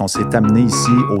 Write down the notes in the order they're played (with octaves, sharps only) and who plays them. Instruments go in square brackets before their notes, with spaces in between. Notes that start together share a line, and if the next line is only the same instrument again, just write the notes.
[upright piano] C#2 D#6
C#2 E6
C#2 C#6
D#6
C#6